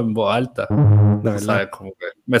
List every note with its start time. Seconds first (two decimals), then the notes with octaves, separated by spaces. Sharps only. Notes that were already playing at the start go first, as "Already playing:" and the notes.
0.70 G#2
0.77 D3
0.84 G#2